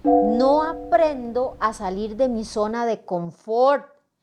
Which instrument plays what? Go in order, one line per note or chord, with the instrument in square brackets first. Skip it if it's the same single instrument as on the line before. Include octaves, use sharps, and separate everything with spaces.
[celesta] D4 B4 F5 F#5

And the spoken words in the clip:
No aprendo a salir de mi zona de confort.